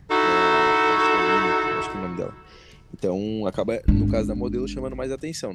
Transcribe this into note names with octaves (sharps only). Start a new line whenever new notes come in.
D#4 E4 F#4 A4
G#1 D4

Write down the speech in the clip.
né? A, acho que é o Winnie, acho que é o nome dela. Então acaba, no caso da modelo, chamando mais atenção.